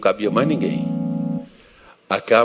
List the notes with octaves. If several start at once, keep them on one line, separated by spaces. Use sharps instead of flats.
E3 F#3 A3 B3 C#4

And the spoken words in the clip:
cabia mais ninguém. Aquela